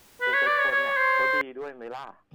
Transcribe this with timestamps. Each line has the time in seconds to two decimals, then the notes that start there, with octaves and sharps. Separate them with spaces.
0.21 B4
0.34 C#5
0.46 D5
0.59 C#5
0.72 C#5
0.97 C5